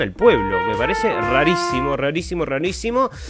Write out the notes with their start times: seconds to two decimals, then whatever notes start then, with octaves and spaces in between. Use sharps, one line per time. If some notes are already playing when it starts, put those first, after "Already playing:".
0.21 A#4
0.51 A#4
0.81 A4
1.12 F4
1.43 F4